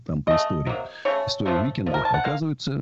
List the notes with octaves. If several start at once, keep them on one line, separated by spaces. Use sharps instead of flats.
C#3 A3 D#5
C3 F#3 A#3
C#3 A3 C#5
C3 F3 A3
C3 F3
A#4
A5
F#5
A#3 F5